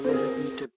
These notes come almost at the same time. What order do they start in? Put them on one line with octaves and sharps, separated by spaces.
C4 A#4 G#4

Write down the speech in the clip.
la eseguite,